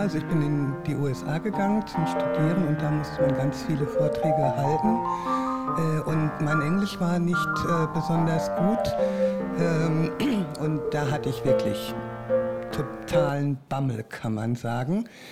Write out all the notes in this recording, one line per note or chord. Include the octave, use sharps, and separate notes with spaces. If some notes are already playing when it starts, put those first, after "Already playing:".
Already playing: C3 D#3
F4
F3
F2
D3 G5 A#5
F2 G5 A#5
A#4 D5
D#3
D2
C3 C5
A#3
A4
A#4
C5
A3 A#4 D5
D#5 G5
A#2 F5 A5
G5 A#5
F3 G5 A#5
A#5
A5 C6
C4 A#5 D6
C6 D#6
D3 C6 D#6
G1
G2 D6 F6
G3
D#3 D6 F6
F6
C6 D#6
D6
G1 A5 C6
G5 A#5
G2 F5 A5
D5 F5
A3 D#5 G5
D5 F5
G3 C5
C5
F2 A#4
A4
D3 A#4
F2
D4 A#4
A4
A#4
A#2 A4
A#4
A3 C5
A#2
A#3 C5
A2
F3 C5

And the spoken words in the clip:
Also ich bin in die USA gegangen zum Studieren und da musste man ganz viele Vorträge halten. Äh, und mein Englisch war nicht äh, besonders gut. Ähm, und da hatte ich wirklich totalen Bammel, kann man sagen.